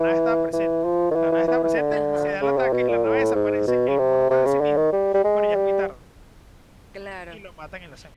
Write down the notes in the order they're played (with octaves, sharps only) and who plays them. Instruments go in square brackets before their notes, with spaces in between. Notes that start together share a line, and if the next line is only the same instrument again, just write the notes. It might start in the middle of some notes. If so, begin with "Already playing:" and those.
Already playing: [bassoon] E3
E3
F3
D#3
E3
E3
E3
E3
D3
C#3
C3
B2
A#2
A2
G#2
B2
C#3
C3
C3
C#3
D3
D#3
G3
G3
G#3
G3